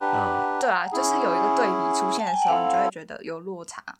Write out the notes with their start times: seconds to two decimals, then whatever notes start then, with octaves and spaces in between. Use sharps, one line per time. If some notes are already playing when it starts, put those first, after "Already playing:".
Already playing: D4 G4 B4 F#5 G5 A5 A#5
0.14 F#5
0.92 C#4 E4 G#4
2.19 A5
2.27 G#5
2.34 G5
2.42 F#5
2.48 C4 E4 A4 F5
2.74 F5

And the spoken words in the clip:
啊，对啊，就是有一个对比出现的时候，你就会觉得有落差，